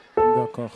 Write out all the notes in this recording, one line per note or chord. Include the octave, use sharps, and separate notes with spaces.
A4